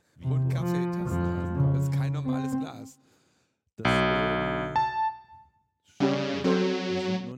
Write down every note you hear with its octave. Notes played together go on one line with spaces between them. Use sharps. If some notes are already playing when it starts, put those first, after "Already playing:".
C3
F3
F2 F3
C#3
C4
B1
A5
C#3 G3 C#4 G4
F#3 C4 A4 C5